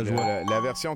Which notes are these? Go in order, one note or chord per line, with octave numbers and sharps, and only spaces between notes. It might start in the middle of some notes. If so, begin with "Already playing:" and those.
G5
C#6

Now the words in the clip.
le- joie. le- la version